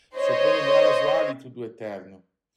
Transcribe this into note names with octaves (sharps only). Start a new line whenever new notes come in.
C5 C#5 D#5